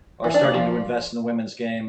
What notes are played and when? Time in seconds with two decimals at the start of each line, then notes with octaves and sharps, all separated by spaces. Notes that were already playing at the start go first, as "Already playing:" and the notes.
0.24 E3
0.34 D4
0.44 A#3
0.54 F3